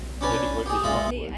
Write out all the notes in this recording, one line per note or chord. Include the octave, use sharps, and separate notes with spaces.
C#4 D4 B4 C#5 G#5
G4 G#4
A#2 G#3 F4 G#4 E5